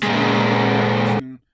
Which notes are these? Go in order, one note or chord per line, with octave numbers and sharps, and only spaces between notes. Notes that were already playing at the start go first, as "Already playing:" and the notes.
A#2 G#3